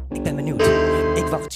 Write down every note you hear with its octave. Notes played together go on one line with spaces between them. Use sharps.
G1
D#2 D#4 E4 G4 A4 C5 C6